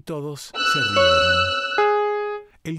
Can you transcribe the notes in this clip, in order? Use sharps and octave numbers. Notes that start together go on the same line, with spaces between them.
E6 F#6
C#5
G#4